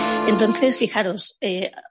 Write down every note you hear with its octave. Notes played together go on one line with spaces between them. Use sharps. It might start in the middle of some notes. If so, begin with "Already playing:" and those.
Already playing: E3 A3 D4 F4